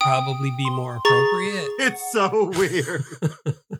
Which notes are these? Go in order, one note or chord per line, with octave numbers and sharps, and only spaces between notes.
G5 D#6
C6
G#4 A#5 C#6 A6
F#5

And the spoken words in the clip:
probably be more appropriate. It's so weird.